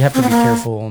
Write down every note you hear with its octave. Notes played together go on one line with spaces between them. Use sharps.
C4
B3
A#3